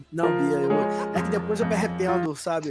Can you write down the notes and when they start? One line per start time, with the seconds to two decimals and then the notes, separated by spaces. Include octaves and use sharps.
0.23 F3 F4 A#4
0.70 G#3 G#4 C#5
1.16 F2
1.62 F2
2.08 F4